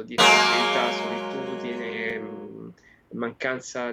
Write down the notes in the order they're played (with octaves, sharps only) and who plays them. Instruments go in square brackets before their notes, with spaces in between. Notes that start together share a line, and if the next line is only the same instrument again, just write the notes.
[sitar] F#3 G#3 A#3